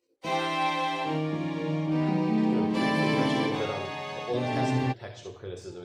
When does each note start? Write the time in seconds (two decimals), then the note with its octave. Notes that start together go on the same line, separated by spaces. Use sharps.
0.23 E3 D4 G4 C5 E5 G5
1.05 D#3 C#4 F4 A#4 D5
1.32 F3
1.60 D#3
1.87 D#3 B3 D#4 G4
2.08 F#3
2.28 A3
2.49 G#3
2.69 E3 C4 E4 A4 D5
2.89 D#3
3.10 C#3
3.50 D#4 G#4 C#5 F#5 A5
4.33 B2 A3 D4 G4 C5
4.53 B2
4.60 C3